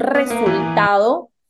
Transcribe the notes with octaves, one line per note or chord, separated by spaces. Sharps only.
B3
A#3
E3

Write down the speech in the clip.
resultado